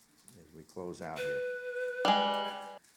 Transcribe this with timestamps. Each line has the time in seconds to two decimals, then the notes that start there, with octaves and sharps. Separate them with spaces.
1.17 B4
2.05 G3 G#3